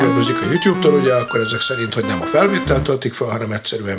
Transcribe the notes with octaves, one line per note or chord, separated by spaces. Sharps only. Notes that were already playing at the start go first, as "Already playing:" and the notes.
C#4
E4
F3
A5
F#3
D#5
F6
C4
E4
C4
D2